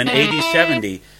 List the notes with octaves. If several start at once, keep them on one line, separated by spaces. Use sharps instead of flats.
B3
A3
G#3
A#4
E4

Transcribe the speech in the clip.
in AD 70,